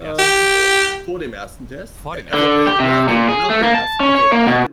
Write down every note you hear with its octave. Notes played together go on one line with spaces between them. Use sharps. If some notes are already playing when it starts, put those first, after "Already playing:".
G4
D3
G4
C3
A#2
G#4
A3
A#3
A5
C#4
C#5
A#3
B2